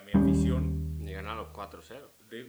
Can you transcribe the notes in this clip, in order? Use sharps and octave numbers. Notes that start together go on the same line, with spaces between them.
D#2 G3 C#4